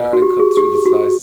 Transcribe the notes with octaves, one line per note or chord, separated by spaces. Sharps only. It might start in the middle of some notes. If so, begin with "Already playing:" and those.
F#4
G4
G#4
G4
G#4
F#4
G4